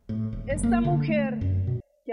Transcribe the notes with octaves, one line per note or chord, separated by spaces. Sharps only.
A2
E1
F#1
A#3
D3
A3
F#2
B2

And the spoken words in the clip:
Esta mujer que